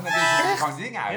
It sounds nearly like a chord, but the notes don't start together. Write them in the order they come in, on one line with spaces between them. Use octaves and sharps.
G#5 A5 E5 G6 B5